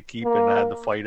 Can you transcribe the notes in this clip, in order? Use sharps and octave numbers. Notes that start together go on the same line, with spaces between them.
A#3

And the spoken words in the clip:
keep, and I had to fight